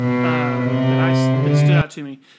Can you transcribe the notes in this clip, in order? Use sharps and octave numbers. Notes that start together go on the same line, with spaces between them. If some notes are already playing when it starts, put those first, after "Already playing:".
Already playing: B2
C3
D3